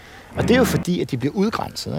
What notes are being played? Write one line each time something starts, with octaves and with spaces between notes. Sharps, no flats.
E2 C3 D#3 F#3 A#3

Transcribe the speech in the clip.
Og ja. det er jo fordi, at de bliver udgrænset.